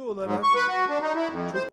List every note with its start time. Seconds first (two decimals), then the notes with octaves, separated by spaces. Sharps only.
0.23 G#2
0.43 C#6
0.55 B4
0.67 F#4
0.88 D4
1.02 D#4
1.15 E4
1.29 F2
1.54 C5